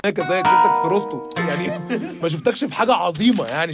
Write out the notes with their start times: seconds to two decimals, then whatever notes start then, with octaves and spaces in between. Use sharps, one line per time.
0.20 F#4
0.45 A#3 B3 D#4 A#4 B4
1.36 F3 A4